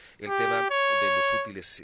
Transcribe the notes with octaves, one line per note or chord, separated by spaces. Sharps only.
G4
C#5